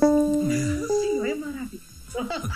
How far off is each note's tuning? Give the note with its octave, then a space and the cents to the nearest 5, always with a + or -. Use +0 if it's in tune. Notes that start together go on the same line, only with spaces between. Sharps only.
D4 +15
G#4 -5